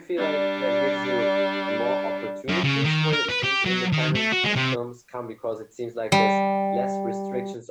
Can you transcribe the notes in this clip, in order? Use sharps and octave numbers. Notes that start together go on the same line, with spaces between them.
G3 D4
F#2
C#3
D#3
A#4
B4
G4
F#3
D#3
A3
F#4
G#3
C3
G3